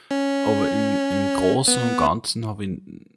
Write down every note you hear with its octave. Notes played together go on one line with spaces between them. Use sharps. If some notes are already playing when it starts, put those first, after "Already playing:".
C#4
B3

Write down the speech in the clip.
Aber im, im Großen und Ganzen habe ich,